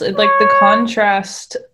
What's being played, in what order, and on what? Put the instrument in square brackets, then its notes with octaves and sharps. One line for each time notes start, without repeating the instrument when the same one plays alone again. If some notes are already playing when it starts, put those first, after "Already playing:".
[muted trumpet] C#5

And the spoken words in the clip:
It, like the contrast